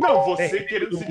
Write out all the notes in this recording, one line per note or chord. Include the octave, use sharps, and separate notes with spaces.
A#5
C#5
G5